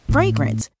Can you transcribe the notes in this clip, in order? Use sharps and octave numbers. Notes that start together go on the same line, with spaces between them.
A2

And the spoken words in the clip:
fragrance,